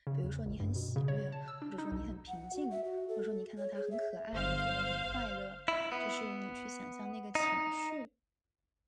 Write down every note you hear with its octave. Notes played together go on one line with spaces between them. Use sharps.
C#3
E2
A#1
G2
B2
C#3
C#5
A5
E6
D4
D#4
B1
F#5
F#4
E5
F#4
A4
C#5
G#4
E5
G1 C5 F5
E4
B3
D#4